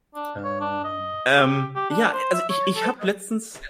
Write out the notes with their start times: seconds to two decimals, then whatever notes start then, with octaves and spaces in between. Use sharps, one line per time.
0.15 D4
0.44 C#5
0.60 D4
0.84 D#5
1.37 G4
1.76 G4
1.90 D4
2.13 C5
2.33 E5
2.50 C#5
2.76 A4